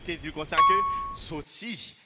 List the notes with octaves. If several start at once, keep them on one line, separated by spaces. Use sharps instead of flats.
C#6